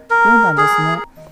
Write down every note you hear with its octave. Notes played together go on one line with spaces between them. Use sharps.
A#4
G#4